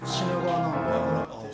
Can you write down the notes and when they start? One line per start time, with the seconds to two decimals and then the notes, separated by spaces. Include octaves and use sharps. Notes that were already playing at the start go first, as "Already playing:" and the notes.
Already playing: C2 C3 E3 G3
0.10 G5
0.41 F5
0.73 F2 E3 A3 C4 E5